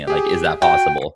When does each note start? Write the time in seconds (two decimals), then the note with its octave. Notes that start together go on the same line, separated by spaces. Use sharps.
0.07 G4 G#4
0.62 F#4 G5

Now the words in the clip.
And like, is that possible?